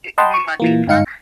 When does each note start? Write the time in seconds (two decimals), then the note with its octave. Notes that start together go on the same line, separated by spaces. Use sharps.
0.18 D#5 F#5 G5 A5 B5 C6
0.34 C#6
0.60 A#2 E3 A#3
0.87 G1 G#2 D#4 F5 C#7